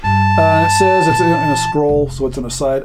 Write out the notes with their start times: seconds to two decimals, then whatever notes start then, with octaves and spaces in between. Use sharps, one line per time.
0.04 G2 G3 A5
1.09 A#2 E3
1.89 F1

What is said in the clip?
Uh, it says it's in in a scroll, so it's an aside.